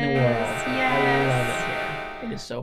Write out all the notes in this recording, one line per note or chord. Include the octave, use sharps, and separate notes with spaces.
F3 F#3 G#3 A3 D#4 G4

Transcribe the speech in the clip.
the world. Yes, Like, I love it here. It is so